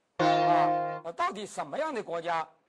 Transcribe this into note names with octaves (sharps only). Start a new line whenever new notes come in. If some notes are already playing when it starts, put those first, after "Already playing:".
D#3 F4 C5